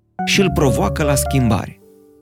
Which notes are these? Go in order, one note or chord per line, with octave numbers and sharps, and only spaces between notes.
F#3 F#5
C#3
F5
C#2
C#5
C#3
D2 C#5
D2 D5
D2
F5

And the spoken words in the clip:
și îl provoacă la schimbare.